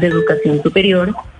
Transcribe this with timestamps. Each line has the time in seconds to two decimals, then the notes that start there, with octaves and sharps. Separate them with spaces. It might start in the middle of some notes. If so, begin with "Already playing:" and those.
0.11 A4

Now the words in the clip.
de educación superior